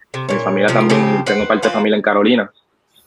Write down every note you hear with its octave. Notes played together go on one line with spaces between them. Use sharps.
C3
A#2 C#5
C3 F3 F4 A#4
C#3 F3 C4 G4
B4 C5 F#5
E3 F4 B4 C5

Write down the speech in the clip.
En mi familia también tengo parte de familia en Carolina.